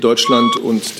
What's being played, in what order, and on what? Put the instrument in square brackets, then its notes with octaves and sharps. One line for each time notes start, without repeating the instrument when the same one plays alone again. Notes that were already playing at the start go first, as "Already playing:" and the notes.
[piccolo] C#6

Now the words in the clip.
Deutschland und